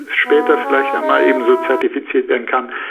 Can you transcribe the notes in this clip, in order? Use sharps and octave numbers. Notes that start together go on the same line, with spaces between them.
B3
C#4
D#4
E4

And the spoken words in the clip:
später vielleicht einmal eben so zertifiziert werden kann,